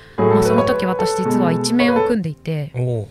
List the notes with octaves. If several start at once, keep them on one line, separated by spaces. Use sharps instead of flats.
A2 F#3 A3 G#4
A4
B4
C#5
B4
A4
B2 G#3
C#5
B4
A4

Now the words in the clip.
まあ、その時私実は一面を組んでいて